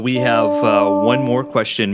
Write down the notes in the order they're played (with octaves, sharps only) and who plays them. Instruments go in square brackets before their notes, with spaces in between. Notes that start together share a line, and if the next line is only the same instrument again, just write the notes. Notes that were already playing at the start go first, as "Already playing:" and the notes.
[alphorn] D4